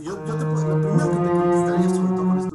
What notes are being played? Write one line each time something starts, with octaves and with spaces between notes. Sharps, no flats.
D#3
F3
F#3